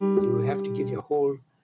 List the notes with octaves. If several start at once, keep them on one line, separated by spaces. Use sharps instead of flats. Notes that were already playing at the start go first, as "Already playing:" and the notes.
Already playing: G3 G4
G3 G4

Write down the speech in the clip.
You have to give your whole,